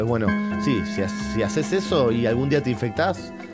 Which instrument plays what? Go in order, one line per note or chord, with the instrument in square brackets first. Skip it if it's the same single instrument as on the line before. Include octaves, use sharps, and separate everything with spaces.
[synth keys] G#3 C6 G6 G#6 C#7